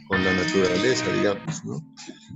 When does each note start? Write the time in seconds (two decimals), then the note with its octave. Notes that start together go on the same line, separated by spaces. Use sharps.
0.13 B1 D#4 A6